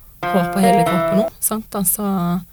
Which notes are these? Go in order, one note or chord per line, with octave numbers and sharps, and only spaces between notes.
F3
A#3
E3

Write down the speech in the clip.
hår på hele kroppen sant, altså,